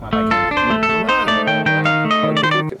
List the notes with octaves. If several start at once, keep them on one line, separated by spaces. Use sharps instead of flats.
A3
F4 A4
D4
C5
A3
A4
A3
D#4 C5
A3 D5
D#3 G5
D#3 G5
D#4 F5
A3
D#5
D#3
D5
D#3 C5
D5